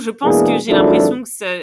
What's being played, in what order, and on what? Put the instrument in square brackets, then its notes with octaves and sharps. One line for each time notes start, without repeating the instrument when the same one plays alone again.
[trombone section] B2 E3 G#3 A#3 D4 G#4
G#1 F3 F#3 D4 E4 A4